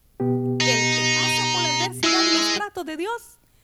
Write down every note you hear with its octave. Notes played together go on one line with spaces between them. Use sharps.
B2 B3 G4
D#4
G#3 E4 E6